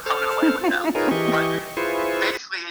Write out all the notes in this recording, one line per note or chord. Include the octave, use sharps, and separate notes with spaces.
A4 C5 F6
F4
D#4 F4 G#4 A#4 B4 C#5
E3 G4 D#5 C#6
E4 F4 G#4 B4 C5 C#6